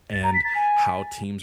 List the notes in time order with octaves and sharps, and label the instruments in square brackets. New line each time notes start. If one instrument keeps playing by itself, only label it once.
[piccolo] A6
A#5
B6
A6
G#5